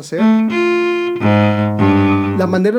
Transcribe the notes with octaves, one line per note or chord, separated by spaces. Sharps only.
A3
F4
G#2
G2